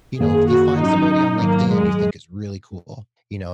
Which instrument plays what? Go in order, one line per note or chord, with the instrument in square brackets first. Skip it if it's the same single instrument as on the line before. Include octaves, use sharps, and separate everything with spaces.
[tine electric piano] F#2 D#3 A#3 [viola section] G#4
[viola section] F#4
[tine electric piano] G#2 F#3 C#4 [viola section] D#4
[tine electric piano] G#2 D#3 F#3 [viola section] A#3
[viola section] G#3